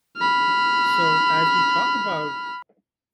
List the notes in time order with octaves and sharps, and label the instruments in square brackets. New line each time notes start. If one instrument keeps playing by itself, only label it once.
[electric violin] B5 F6